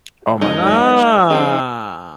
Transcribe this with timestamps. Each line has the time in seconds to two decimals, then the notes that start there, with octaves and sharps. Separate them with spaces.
0.41 G#3 D#4
1.30 F3 C4 D#4 G#4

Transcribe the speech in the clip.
Oh my god. ah.